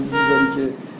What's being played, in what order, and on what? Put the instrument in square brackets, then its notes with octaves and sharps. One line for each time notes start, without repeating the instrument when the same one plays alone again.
[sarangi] A#4